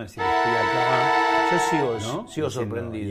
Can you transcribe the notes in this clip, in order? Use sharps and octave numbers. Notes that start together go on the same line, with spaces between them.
E4 A4 A#4 F#5 A5